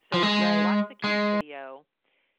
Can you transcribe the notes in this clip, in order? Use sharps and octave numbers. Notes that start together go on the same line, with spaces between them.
F3
G#3
G#3